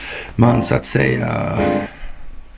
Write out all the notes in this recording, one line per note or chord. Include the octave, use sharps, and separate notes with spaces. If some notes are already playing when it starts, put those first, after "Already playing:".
G2 F3 C4 F4
A#2 G#3 D#4
G2 D3 G#3 C4 F4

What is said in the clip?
man så att säga